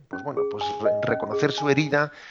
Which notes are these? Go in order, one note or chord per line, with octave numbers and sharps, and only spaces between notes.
C#4
G#4
G#5
D#5
C#4
G#4
G#5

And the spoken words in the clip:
Pues bueno, pues reconocer su herida